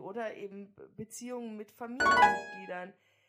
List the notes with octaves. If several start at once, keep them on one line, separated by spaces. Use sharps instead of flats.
F#6
C#6
F#6
B5
G#5